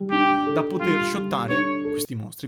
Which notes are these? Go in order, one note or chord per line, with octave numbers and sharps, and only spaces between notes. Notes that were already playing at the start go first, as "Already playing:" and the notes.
Already playing: G3
D4 G4
A4
G3 F4
G3
D4 C#5
A4